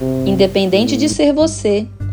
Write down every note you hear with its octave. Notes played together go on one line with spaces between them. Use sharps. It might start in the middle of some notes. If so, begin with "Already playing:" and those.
Already playing: C3
A2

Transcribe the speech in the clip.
independente de ser você